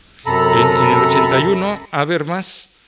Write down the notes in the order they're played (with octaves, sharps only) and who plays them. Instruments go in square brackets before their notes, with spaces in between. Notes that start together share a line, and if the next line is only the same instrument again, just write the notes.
[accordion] F#2 C3 A4 A#5 B5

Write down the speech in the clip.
En, el 81, Habermas